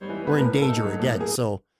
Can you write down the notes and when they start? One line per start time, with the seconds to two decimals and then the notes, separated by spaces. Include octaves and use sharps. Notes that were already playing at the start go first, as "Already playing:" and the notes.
Already playing: G3 B3 D#4 C5 C#5
0.09 E3
0.23 B3 B4
0.38 A2 A#4
0.54 A#3
0.62 A4
0.69 D#4
0.84 F#3
0.99 A2
1.14 A#3
1.20 G#4